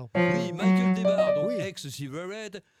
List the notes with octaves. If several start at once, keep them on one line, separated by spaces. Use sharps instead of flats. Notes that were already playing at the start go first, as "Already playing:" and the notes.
F3 C#5
F#3
D5
D#5
D5